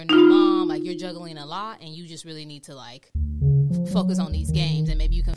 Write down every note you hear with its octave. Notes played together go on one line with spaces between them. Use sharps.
D#4 F4
D2
C#3
F3
F#3
D2
D#3
D#3
D#1
E1